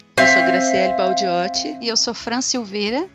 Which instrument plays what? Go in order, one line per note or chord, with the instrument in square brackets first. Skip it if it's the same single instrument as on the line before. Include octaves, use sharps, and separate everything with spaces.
[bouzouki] C4 E5 F5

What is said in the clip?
Eu sou Graciele Baldiotti. E eu sou Fran Silveira.